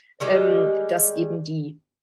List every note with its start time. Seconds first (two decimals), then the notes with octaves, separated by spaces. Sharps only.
0.20 D#3 G3 G#3 G4